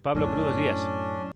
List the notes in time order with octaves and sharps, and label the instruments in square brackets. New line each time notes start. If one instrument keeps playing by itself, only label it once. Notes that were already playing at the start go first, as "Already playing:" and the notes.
[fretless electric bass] F#2 A2 [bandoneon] C#4 D4